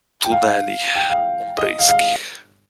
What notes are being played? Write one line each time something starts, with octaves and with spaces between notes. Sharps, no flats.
G5
F5
G5
F5
D#5
F5
F5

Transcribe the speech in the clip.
tuneli umbryjskich?